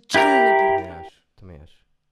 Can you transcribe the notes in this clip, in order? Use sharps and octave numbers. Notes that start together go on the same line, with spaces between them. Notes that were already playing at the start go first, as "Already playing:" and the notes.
E4 G4 A#4 A#5